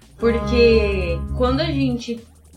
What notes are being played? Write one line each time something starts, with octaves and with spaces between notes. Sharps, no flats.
C#2 G#3
C#2
C#2
C#2
C#2
C#2
C#3
C#3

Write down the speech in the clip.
porque quando a gente